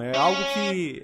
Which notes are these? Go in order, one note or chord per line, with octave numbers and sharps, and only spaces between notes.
C#4 C#5